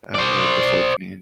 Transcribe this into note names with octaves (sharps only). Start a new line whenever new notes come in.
C5 D5